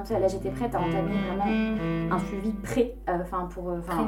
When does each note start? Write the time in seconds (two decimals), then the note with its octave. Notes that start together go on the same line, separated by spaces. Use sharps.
0.09 A2
0.42 C3
0.75 E3
1.09 G3
1.43 A3
1.78 E3
2.12 G3